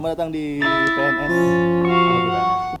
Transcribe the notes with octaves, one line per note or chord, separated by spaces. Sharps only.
E4 A6
F3 C#4
F#4 F5 C#6
F#5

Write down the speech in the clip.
Selamat datang di PNS Apa tuh PNS?